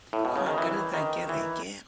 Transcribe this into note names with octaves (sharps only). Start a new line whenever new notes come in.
A2
B2
C#3
D#3
E3
D#3
E3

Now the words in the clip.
go akaretsa kereke